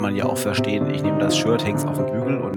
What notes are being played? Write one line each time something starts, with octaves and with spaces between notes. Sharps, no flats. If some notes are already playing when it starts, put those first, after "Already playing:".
Already playing: B2 B3
C3 C4
C3 C4
D3 D4
D#3 D#4
D#4
F3 F4
D#3 D#4
D3 D4
C3 C4
B2 B3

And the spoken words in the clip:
man ja auch verstehen, ich nehme das Shirt, hänge es auf dem Bügel und